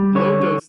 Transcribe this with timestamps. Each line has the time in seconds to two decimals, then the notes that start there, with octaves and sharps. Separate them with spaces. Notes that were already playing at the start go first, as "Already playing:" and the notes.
Already playing: G3
0.15 D3 C#5
0.43 D3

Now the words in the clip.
Low dose